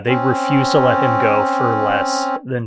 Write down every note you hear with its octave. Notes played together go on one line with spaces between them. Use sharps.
C4 C#4